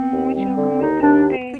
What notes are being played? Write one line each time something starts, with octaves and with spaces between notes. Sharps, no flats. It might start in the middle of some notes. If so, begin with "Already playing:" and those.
Already playing: C4
D#2
G3 C4
D3
D#2 D#4
D#2 D4